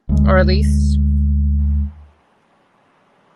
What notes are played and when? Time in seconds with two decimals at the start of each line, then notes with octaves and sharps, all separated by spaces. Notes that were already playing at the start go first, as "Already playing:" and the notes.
0.09 D2 G#3